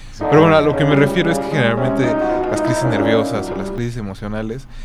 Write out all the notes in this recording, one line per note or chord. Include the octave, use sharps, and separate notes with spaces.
D3 D#4
C#3 C#4
G3
G3
C#3 G3
G#3
C3 C#4
D#4
F#4
B2 F4
D#4
E4
D#4
A#2 C#4
D4
C#4
A#3
F#3
G3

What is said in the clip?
Pero bueno, a lo que me refiero es que generalmente las crisis nerviosas o las crisis emocionales